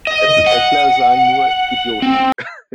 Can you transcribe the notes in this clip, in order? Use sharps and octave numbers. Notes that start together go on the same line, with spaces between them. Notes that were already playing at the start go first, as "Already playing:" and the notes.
D#5
F#5
C4